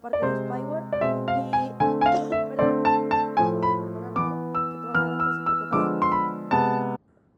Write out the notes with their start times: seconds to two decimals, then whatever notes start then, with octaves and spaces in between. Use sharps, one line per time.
0.13 D5
0.22 C3 G#3 C4 C5
0.93 D5
1.01 B2 G#3 C4 E5
1.28 F5
1.53 G#5
1.80 D3 A3 C4 G#5
2.01 G#5
2.06 F5
2.32 E5
2.59 D3 A3 C4 D5
2.85 A5
3.11 A5
3.37 A2 F3 A3 G#5
3.63 B5
4.15 E3 B3 D6
4.55 E6
4.94 E3 B3 F6
5.20 E6
5.46 E6
5.72 D3 F3 G#3 B3 D6
6.02 C6
6.12 B5
6.51 C3 G#3 B3 A5